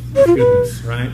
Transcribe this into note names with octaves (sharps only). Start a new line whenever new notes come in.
C#5
F4
B4